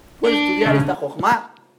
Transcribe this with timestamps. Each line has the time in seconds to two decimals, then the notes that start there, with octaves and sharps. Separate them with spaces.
0.23 D4
0.66 C#3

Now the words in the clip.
¿Puedo estudiar esta Jochma,